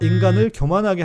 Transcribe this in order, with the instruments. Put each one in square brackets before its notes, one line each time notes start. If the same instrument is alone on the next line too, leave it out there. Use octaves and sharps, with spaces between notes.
[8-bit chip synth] A2